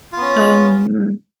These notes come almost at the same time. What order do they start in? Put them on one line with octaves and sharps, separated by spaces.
F4 B3 C#4